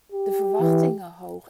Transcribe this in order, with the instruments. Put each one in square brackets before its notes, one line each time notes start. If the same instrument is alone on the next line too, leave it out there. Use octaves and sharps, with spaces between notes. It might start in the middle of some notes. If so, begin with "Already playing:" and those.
[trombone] G4
[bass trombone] E3